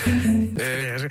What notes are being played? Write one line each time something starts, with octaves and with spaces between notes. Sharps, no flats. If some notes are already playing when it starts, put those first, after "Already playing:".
F#2 B3
A3